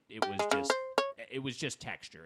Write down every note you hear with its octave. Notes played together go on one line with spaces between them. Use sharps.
G4
G#3
C#3
C5
C#5